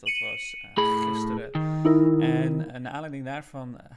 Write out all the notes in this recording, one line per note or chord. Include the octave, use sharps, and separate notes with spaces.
C#7 D#7 F#7
A2 G#4 B5
D#3
D#4 E4 A#4